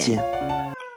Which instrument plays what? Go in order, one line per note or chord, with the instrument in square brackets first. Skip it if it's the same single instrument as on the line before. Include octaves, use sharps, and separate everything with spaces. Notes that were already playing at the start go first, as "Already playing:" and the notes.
[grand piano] F4 C#5 F5
D5 F#5
C#3
F#5 A5